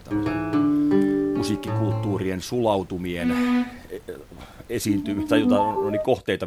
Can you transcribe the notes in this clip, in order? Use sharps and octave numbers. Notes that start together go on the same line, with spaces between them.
G#2
E3
D3
G3
C#4
A2
C4
B3
D4
A3
D#4
D4
B3
A5
G4
D#5